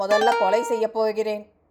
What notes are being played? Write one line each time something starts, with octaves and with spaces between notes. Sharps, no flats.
D5
G5
A#4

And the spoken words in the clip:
முதல்ல கொலை செய்யப் போகிறேன்.